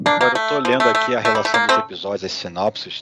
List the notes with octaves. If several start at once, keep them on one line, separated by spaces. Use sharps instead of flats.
A#3 D4
A#3
A3
F3
A3
A3
A3
G3
A3
A#3
A3 C4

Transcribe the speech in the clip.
Agora eu tô lendo aqui a relação dos episódios, as sinopses.